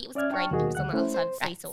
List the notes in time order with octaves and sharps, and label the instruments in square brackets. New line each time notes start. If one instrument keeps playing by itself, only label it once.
[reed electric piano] C#4 D5 E5 F6 G#6
D4 G5 A5 C#6 F6
D#2 B2 A#3 F#4 G#4 D#5
D2 F#5 F#6
A3 C#4 E4 C5
C5